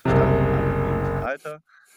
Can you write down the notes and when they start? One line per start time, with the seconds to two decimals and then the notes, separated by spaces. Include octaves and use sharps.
0.05 F#1 C2 C3